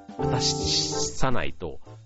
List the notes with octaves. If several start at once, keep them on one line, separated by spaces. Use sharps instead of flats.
F2 D3 F3 G4 A4
G2 D#3 G3
A4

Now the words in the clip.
果たさないと、